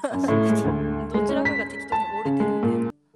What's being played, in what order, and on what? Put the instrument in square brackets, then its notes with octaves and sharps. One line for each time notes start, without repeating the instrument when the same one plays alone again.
[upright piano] F#2
A2
G#3
D2
G#3
C#4
B6
A5
C#3
G#3
A#2